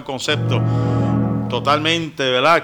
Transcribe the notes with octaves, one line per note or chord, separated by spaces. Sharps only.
D#2 A#2 E3 F#3 G#3 C#4